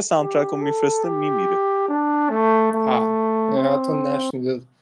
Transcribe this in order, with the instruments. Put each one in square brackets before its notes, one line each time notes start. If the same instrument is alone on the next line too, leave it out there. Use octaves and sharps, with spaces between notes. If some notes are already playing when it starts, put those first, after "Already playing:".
[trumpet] G4
A4
G4
D4
A3
A3
C4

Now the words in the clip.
soundtrack رو میفرسته میمیره. ها حتی نشنیده